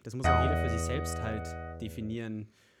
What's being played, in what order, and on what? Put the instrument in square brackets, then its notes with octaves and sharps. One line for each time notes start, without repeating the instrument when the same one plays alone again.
[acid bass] E2 [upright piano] D#5 F#5 D#6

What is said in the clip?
Das muss auch mhm. jeder für sich selbst halt definieren,